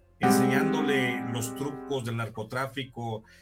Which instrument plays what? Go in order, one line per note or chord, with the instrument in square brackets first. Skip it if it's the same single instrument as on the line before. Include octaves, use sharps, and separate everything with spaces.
[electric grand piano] G3 G#3 C4 G4 F#5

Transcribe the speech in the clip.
enseñándole los trucos del narcotráfico